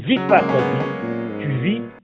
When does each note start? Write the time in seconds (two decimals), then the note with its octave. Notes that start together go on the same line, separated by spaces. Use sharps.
0.16 C#3 F#3
0.29 G#3
0.38 A#3
0.49 C#4
0.59 B3
0.80 C#4
1.02 A#2
1.31 G#2
1.59 A#2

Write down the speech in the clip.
vis pas ta vie, tu vis